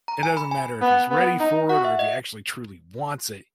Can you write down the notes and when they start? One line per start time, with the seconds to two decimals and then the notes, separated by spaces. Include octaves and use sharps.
0.08 A#5
0.23 G#5
0.37 B5
0.51 G#5
0.81 B3
1.11 B3
1.40 D#4
1.69 F#4 F#5
1.85 E5
1.99 D#5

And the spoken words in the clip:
It doesn't matter if he's ready for it or if he actually truly wants it.